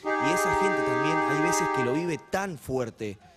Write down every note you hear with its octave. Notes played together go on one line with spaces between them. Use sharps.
D#4 G4 G#4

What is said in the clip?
Y esa gente también hay veces que lo vive tan fuerte